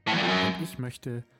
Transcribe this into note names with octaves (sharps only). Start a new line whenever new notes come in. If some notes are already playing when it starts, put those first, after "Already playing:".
A2
E2
G2
F2
F#2